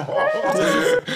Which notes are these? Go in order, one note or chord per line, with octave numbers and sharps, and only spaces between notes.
C#5
D#5
C#5
D#5
C#5
B4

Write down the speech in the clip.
es.